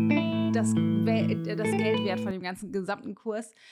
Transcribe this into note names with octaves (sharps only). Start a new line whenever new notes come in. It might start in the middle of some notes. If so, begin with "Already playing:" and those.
Already playing: A2 E3
D4
E4
A2
E3
E3
A2 A4
G4
A4
B4
A2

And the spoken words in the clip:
das, das Geld wert von dem ganzen gesamten Kurs.